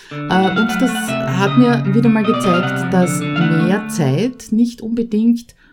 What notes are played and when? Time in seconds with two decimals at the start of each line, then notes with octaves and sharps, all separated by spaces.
0.11 D3
0.30 A2 F#5
0.43 F#5
0.50 F#3
0.56 F5
0.69 A3 F#5
0.83 F#5
0.89 A3
0.95 F#5
1.08 C3 E5
1.27 C3
1.47 C#3 D#5
1.66 C#3
1.85 C#3
2.05 A3
2.24 B2 D#5
2.34 D5
2.43 G3 D#5
2.53 F5
2.63 C3 F#5
2.83 F3
3.02 D3
3.21 D3
3.36 F5
3.41 A3 F#5
3.60 A3